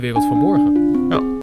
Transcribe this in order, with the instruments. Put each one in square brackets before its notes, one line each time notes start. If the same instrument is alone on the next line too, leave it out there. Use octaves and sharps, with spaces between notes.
[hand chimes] D4 G#5
D4
D4
F4
C4
G#4